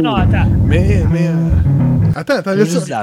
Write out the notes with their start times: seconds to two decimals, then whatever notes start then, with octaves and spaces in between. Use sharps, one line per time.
0.17 G#1 C#2 F#2 A2
1.11 E3
1.50 C2 F2
1.65 G2 C#3
1.79 C3 E3 B3
1.98 G#2 D3 E3